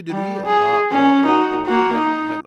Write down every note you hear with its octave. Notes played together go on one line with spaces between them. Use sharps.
G3
G#4
C#4
D#4 F#4
A#3 F#4
D#4